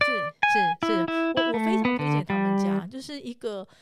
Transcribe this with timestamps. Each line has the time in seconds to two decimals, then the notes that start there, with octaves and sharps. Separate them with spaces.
0.01 D5
0.43 G#5
0.83 E4
1.08 E4
1.37 E4
1.54 A3
1.85 B3
1.99 D3
2.30 G3